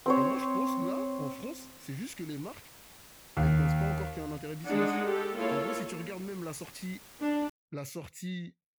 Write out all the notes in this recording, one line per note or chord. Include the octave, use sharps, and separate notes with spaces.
C4 C5 C#5
D#2
G#3 D4 D#4 F#5
G4 A4
A#3 E4 F4 A4 C#5
D4